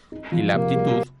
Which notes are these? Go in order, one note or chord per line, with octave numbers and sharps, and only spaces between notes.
D#4
F3
C3 A#3
G3